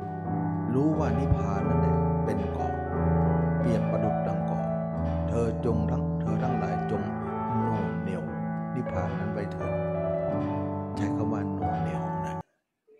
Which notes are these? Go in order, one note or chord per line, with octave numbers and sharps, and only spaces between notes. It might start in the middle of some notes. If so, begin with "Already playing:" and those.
Already playing: G2 E3 F#4 G4
G2 E3 F#4
E2 C#3 E3 G4
G4
G4
G4
E2 C#3 E3 A4
E2 C#3 E3 G4
F#4
A4
E2 C#3 E3 G4
B4
A2 E3 C#5
D5
E5
F#5
A2 E3 G5
E5
E2 D3
E2 D3
A2 E3 G4
F#4
G4
F#4
A2 E3 G4
G4
A4
A4
A2 E3 B4
A2 E3
C#5
F#2 E3 B4
F#2 E3 D5
E5
D5
E5
G2 D3
G2 D3
F#2 E3 F#5
A5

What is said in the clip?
รู้ว่านิพานนั่นแหละเป็นเกาะเปรียบประดุดดังเกาะเธอจงทั้งเธอทั้งหลายจงหน่วงเหนี่ยวนิพานนั้นไว้เถิดใช้คำว่าหน่วงเหนี่ยวนะ